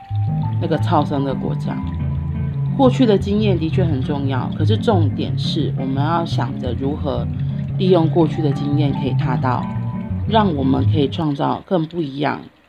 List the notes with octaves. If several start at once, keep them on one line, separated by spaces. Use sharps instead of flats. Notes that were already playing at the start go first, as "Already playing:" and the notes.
G#2
D#3 G#3 B3
A2
E3 G3
A2
E3 G3
D3
G3 C4
D3
G3 C4
E2
C#3 E3 A3
E2
C#3 E3 A3
C#3
F#3 B3
C#3
F#3 B3
F2
C3 E3
F2
C3 E3
A#2
F3 G#3 C#4
A#2
F3 G#3 C#4
G#2
F3 A3 C4
G#2
F3 A3 C4
C#3
F3 G#3 C4
C#3
F3 G#3 C4
B2
G#3 C#4
B2
G#3 C#4
F2
D3 F#3 B3
F2
D3 F#3 B3
C#3
F3 G#3
C#3
F3 G#3
C#3
E3 G#3 C#4
C#3
E3 G#3 C#4
C3
D#3 G3 C4
C3
D#3 G3 C4
A#2
F#3 A3
A#2
F#3 A3
F#2
D3 F#3 A#3
F#2
D3 F#3 A#3
G#2
F3 G#3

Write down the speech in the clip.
那个超生的果酱。过去的经验的确很重要，可是重点是我们要想着如何利用过去的经验，可以踏到让我们可以创造更不一样、